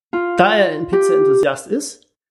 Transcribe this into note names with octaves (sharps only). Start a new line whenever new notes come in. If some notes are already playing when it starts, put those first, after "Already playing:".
F4
G4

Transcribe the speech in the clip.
da er ein Pizza-Enthusiast ist,